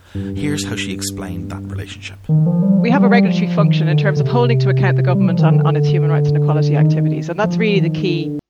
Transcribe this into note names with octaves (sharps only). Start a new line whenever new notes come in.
G2
G2
D#3
F3
G3
F3
F3
G3
F3
D#3
D3
D3
C3
G3
F3
D#3
D3
D#3
F3
D#3
D3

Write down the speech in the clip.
Here's how she explained that relationship. We have a regulatory function in terms of holding to account the government on, on its human rights and equality activities, and that's really the key